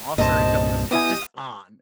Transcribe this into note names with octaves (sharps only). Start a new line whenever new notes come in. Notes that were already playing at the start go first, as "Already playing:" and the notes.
C2 G2 A#2 C5 D#5 A5
B3 E4 G4 D#5 G#5 D#6